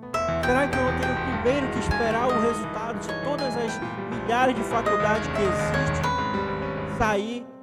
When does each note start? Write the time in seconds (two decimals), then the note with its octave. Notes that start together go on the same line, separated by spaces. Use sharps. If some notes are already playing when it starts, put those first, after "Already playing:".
0.13 E1 E5
0.28 E2
0.43 B2 G5
0.58 E1
0.72 E1 G5
0.87 E2
1.02 B2 G5
1.16 E1
1.32 G2
1.46 D#3
1.61 G#3
1.76 G2
1.91 G2 G#5
2.06 D#3
2.11 G5
2.20 G#3
2.29 D#5
2.34 G2
2.50 D#4
2.64 E3
2.79 G#3
2.94 G2
3.08 D#4 C#5
3.23 E3
3.38 G#3 G#5
3.53 G2
3.67 B3 G5
3.82 A#2
3.98 G3
4.12 A#1
4.26 B3
4.42 A#2
4.56 G3
4.71 A#1
4.85 G#3 D#5
5.00 D#2
5.15 D#3 C#5
5.30 E1
5.35 E5
5.44 G#3 D#5
5.59 D#2
5.74 D#3 C#5
5.89 E1
6.03 C#4 B4
6.18 G#2
6.34 G3
6.48 G#1
6.62 C#4
6.77 G#2
6.92 G3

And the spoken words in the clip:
Será que eu não tenho primeiro que esperar o resultado de todas as milhares de faculdades que existe sair